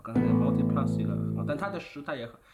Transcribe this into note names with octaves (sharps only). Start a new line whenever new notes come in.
A1 B3